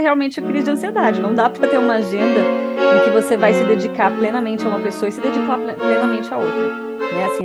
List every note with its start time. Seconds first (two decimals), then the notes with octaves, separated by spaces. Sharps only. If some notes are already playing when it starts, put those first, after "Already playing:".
0.38 F#3 A3 D#4
0.98 F#3 A3 D#4 A4
1.58 C#4 F4 A#4 C#5
2.18 A#3 C#4 F#4 C5
2.77 C#4 F#4 A#4 C#5
3.38 F#3 C4 F#4 C5
3.98 A3 C#4 A4
4.58 F#3 A3 D#4
5.18 A#3 D#4 A4
5.78 A#3 F4 A#4 C#5
6.38 A#3 C#4 A4
6.98 C#4 A4 C5